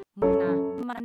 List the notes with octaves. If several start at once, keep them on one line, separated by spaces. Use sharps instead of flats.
F#2 A4 C#5
F#2